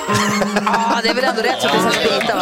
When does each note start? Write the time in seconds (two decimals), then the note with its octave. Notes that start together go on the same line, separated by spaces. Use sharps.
0.08 G3 G#3
1.72 F#3 D#4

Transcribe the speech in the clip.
ah, det är väl ändå rätt så att det är Birgitta va?